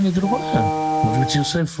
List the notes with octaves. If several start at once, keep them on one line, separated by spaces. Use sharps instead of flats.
D#3 G5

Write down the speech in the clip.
ни другое. Может быть, Юсеф,